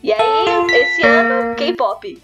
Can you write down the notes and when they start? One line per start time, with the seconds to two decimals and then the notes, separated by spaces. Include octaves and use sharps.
0.19 A4
0.47 F4
0.69 B6
1.03 A#3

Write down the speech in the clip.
E aí, esse ano, K-pop.